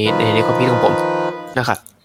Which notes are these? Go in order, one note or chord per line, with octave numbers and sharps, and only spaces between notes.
D#3 F3 B4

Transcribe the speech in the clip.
ในในความคิดของผมนะครับ